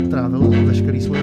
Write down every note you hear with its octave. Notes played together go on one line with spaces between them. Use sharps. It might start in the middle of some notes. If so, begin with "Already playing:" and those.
Already playing: F2 F3 C4
G1 G2 G3 A#3 F4
G3